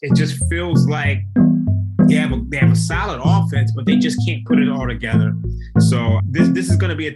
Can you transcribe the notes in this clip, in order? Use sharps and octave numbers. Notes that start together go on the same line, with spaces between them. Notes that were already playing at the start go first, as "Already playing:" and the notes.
C3 F3 A3
E2
C3 F3 A3
G2
E3 G3 B3
G2
E3 G3 B3
B1
A2 E3
B1
A2 E3
A2
G3 B3
A2
G3 B3
A1
A2 E3 A3
A1
A2 E3 A3
G2
F3 A3 C4
G2